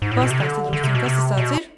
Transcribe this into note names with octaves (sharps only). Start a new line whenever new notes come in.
G#2
A2
B2
C3
D3
D3
C3
B2
C3
B2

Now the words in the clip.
Pastāsti drusciņ, kas tas ir?